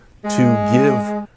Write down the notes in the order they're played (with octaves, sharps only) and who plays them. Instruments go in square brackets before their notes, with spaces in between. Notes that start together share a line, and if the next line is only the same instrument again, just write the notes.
[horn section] G#3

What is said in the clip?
to give